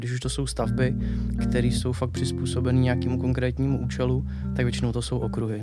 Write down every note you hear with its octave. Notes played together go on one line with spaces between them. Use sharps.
A#1
A#2 G3 A#3
A#1
A#2 G3 A#3
F2
C3 F3 C4 F4
F2
C3 F3 C4 F4
D2
C3 G3
D2
C3 G3
C2
A#2 G3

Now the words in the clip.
Když už to jsou stavby, které jsou fakt přizpůsobeny nějakému konkrétnímu účelu, tak většinou to jsou okruhy.